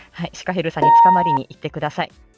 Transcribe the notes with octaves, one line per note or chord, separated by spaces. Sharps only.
A#5